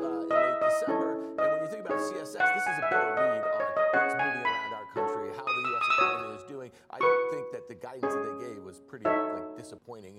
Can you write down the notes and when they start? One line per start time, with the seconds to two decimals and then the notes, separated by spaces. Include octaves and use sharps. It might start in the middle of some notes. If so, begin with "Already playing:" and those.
Already playing: E4 G#4 B4
0.31 D#5
0.36 E5
0.62 D#5
0.87 C#4 E4 A4 C#5
1.38 D#5
1.89 D#4 G#4 C#5
2.40 F#5
2.66 G#5
2.82 E5
2.91 F#4 A4 C#5 F#5
3.17 D#5
3.43 D#5
3.60 C#5
3.77 D#5
3.93 C#4 G#4 C#5 F#5
4.19 G#5
4.45 B5
4.96 F#4 A4 C#5
5.47 D#6
5.65 E6
5.81 D#6
5.90 E6
5.98 F#4 C#5 D#6
7.00 F#4 B4 C#6
8.03 C#4 G#4 C#5
9.05 D#4 F#4 A4 C#5 E5